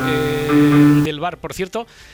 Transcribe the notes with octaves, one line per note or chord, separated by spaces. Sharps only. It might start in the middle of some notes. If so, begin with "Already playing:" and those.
Already playing: C3
D3
D3